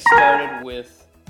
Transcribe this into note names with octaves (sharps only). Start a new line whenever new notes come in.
A#5
A#4
G#5